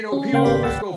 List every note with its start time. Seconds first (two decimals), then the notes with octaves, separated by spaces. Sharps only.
0.12 C#4
0.33 C#3 A#3 F5 G5 C6
0.44 G#1 B3 G4 D5 B5
0.63 C#2 F#5 E6 A6